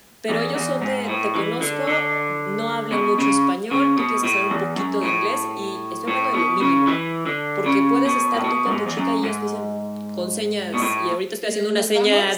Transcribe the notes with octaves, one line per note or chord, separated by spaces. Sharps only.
E2
E2
G#2
A2
E3
D3
D3
B2
C#3
C#3
B2
A2
E2
F#2
A2
A2
B2
C#3
E3
D3
C#3
B2
A2
B2
F#2
G#2
E2
F#2
G#2
B2
A2